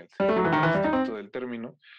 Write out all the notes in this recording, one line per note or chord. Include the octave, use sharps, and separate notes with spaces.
G3
A3
F#3
E3
D#3
E3
G3
D#4
C4